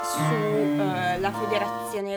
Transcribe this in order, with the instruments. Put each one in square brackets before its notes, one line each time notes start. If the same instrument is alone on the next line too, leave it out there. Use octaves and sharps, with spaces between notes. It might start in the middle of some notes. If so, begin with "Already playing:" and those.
Already playing: [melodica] F4 A4 D5 F5
[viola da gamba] D#3
D3
A2
[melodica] A#3 F4 A#4 D5